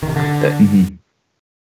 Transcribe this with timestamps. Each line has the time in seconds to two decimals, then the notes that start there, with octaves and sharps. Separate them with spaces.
0.03 D#3
0.09 C3
0.16 D3